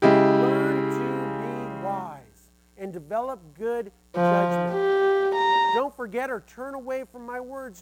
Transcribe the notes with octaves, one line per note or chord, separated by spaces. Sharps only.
C#3 G#3 E4 G4
F3
G4
A#5